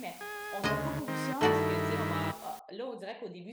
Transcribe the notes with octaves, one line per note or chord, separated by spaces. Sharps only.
G#4
D2 C#3 G#3 C5 D#5
D#3 C4
G2 D#3 A3 E4 F#4 D5